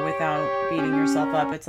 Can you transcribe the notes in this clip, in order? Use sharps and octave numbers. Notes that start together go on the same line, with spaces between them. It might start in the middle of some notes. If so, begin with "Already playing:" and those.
Already playing: G4 C#5
C#5
C#4 G4
C4
C#4
A#4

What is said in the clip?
without beating yourself up. It's